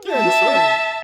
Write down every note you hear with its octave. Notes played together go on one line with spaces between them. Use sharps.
E5 A5